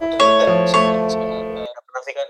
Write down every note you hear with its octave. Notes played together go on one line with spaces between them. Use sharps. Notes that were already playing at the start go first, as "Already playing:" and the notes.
Already playing: E4
A3 C#5
F3
A3 C#5